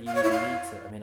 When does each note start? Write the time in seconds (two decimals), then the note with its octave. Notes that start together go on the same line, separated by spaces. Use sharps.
0.07 F5
0.15 C#5
0.23 E4
0.32 F5